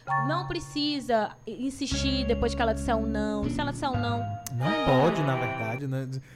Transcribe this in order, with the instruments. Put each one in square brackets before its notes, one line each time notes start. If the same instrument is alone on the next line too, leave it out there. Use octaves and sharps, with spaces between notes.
[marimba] C#3 G5 A#5 C#6 A6
[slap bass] C#2 G#3 [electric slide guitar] C#4 C#5
[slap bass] D1 A#2 D4
[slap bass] G#2 [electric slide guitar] D#3 F5
[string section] A#4 D#5 [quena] G#5
[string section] C3 E3
[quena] G5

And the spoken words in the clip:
não precisa insistir depois que ela disser um não. Se ela disser um não, Não pode, na verdade, né?